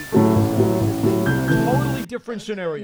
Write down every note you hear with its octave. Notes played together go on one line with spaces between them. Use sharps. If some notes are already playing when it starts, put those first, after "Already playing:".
Already playing: A6
A2 F#3 A3
A1
A2 F#3
A1
A2 F#3
C2 G6
C3 E3 A3 G6
C2